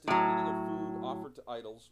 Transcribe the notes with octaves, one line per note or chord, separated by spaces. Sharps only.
A2 F#3